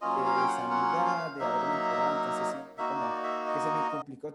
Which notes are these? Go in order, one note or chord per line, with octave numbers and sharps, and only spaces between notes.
F#3 A#3 C#4 F4 D#5
F5
G5
F#5
F#5
F5
F#3 A#3 D#4 E5
A#3 D#4 F#4 E5
D5
E5
D#5